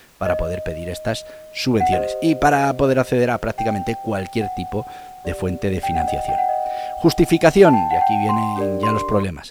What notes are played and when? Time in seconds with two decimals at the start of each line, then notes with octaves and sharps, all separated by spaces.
0.26 D#5
1.80 F#5
1.92 G4 C5 D#5
3.58 G5
4.41 F#5
5.24 G4 D5
5.83 G5
5.95 F#5
6.08 D#5
6.29 G5
6.38 F#5
6.49 D#5
7.65 A5
7.73 G5
7.91 F#5
8.01 G5
8.29 C6
8.56 D4 G4 A#4 D5
8.83 C6